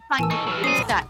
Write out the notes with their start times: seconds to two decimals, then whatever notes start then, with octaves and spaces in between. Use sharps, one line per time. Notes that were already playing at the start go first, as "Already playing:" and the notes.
0.19 A1 E3 A#4 G#5 A5 E6
0.31 D#4 A4 C#6 E6
0.48 F#3 B4 E6 F6
0.64 C#4 C5 D5 D#6 C7 D#7